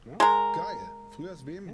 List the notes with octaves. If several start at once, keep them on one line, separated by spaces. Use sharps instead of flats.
G#3 A#4